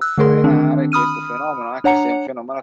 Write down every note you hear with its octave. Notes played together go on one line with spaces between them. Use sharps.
E6 F#6
D3 A3 G#4 A#4 C6
D#3 C4 D4
B5 D#6 F6 D#7
D4 C#5 F#5 A#5 C#7